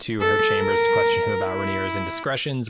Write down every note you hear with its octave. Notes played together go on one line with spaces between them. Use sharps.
A4
A#4
E4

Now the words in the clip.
to her chambers to question him about Rhaenyra's indiscretions